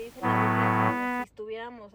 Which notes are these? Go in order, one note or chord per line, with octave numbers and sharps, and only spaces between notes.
A2 F#3 B3